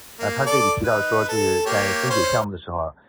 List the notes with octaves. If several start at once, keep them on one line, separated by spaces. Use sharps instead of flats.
A#3
A4 D5
D#4 B4
A4
A#3 G4 C#5
C#4 C5 C#5